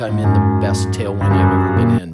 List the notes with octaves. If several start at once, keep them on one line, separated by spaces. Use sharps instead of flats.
G#2
F#2
G2
F#2
A#2